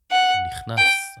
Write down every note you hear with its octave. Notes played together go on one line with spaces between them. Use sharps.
F#5
G5